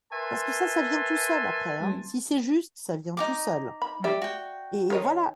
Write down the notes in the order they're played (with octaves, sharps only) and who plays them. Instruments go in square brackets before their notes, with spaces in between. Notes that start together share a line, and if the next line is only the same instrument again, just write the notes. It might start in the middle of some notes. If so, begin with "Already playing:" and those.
[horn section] A#4 B4 E5 G#5 A5 C6
[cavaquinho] D#4 F#4 D6
[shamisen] B5
[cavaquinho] G4 [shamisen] D5 E5
[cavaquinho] F#4 G5
[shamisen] D#3 C#5 D#5